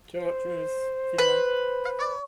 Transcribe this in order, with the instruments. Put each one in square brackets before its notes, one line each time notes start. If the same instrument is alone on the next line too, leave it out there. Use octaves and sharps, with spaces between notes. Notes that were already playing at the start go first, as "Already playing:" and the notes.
[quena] C5
[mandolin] B4